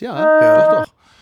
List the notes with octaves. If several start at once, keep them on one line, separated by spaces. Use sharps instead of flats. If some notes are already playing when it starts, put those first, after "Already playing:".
D#4